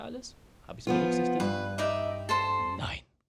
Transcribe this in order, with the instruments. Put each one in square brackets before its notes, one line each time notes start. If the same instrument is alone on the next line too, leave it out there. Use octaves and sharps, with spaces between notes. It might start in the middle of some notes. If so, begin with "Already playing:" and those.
[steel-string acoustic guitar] F3 B3 F4
[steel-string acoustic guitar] G2 [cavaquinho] B4
[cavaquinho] D#4 D5 E5
A4 C5 C6